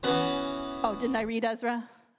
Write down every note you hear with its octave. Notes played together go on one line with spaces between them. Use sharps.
E3 B3 C#4 F#4 B4 F#5